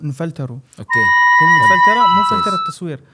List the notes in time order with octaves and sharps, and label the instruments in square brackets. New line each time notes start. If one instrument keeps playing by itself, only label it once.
[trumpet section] B5 [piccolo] A#6
[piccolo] E6